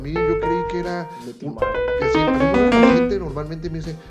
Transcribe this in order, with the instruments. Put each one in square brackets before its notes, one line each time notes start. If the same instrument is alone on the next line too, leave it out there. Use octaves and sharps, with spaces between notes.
[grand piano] A4
A#4
C5
B4
B4
A4
D#4
C4
C#4
B3
A#3
C4
B3